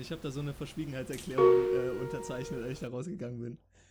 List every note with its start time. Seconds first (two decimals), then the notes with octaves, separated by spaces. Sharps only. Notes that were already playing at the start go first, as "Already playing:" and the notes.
1.38 F#4 A#4